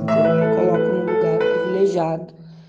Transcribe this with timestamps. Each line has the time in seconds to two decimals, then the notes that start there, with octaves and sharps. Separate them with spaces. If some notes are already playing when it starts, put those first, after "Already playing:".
Already playing: A2 E3
0.08 E5
0.25 B4
0.41 A4
0.74 B4
1.07 A4
1.40 B4